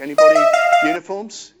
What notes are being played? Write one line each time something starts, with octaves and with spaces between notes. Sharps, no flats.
D#5
E5
F5
F5